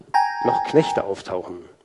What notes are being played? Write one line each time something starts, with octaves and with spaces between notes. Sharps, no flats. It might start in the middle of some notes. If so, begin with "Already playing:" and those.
G5 G#5 A#5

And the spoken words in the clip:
noch Knechte auftauchen.